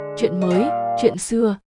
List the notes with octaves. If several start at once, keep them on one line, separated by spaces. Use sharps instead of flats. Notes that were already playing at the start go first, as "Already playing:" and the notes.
Already playing: D3 G#3
D#5
A#2 G3 F5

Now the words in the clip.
chuyện mới, chuyện xưa,